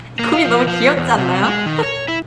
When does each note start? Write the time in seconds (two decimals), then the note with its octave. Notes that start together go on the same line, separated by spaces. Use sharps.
0.19 A#3
0.33 F4
0.45 F3
0.67 F3
0.97 E2
1.18 C3
1.44 G#3
1.66 D#3
1.83 C#5
2.08 E4